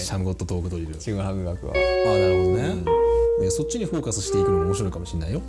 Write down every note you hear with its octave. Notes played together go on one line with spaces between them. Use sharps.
F#4 C#5
A#4
G4